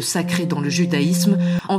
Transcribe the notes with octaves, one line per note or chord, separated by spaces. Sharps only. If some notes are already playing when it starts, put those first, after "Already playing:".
F3